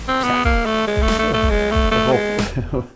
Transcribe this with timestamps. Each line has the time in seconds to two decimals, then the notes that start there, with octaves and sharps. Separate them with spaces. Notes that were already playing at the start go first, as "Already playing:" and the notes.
0.08 C4
0.24 B3
0.45 A#3
0.66 A3
0.88 G#3
1.02 A3
1.19 A3
1.34 A3
1.50 G#3
1.71 A3
1.91 A3
2.12 G#3